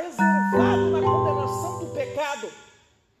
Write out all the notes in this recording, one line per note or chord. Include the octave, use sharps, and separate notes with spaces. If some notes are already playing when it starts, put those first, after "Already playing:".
G3 A#5 F#6 A6
D2 G#2 G3 B3 B4 C5
G2 A#2 G5 A5 C6